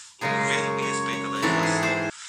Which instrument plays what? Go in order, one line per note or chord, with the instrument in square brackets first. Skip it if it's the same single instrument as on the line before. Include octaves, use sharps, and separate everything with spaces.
[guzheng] F#2 C#3 G#3 G#4
C#5
C#5
C#5
G#2 E3 C4 A4
G#4
C5